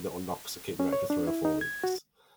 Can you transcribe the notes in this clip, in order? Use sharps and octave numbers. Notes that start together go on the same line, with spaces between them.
C#4
C#5
D4
E4
D#4
G#6
F#4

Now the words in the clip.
little knocks to keep them out for three or four weeks,